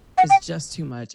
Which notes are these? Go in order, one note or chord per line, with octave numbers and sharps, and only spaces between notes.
F#5
G5